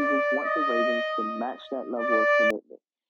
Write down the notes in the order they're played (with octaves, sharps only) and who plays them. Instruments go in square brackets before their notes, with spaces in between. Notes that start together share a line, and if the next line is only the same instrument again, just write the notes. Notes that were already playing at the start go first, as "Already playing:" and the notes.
Already playing: [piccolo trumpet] D5
D#5
D5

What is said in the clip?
would want the Ravens to match that level of commitment.